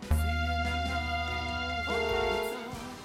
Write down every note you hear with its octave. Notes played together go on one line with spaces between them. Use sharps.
D#2 F5
A3 G#4 A#4